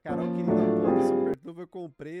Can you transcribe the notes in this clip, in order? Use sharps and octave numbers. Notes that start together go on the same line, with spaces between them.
F3 A#3 C#4
A2 F#3 A3 D4 F4
G3 C4 F4 G#4